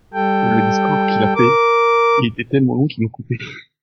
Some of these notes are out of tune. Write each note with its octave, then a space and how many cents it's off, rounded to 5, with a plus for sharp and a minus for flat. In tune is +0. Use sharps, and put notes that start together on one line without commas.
G3 +0 A4 +10 G5 +0
A#4 +0 D6 -10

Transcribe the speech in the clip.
le discours qu'il a fait, il était tellement long qu'ils l'ont coupé.